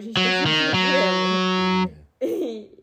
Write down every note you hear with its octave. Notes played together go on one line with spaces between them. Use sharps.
F#3
D#3
F#3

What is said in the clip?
gente tá sentindo por ela. É. E,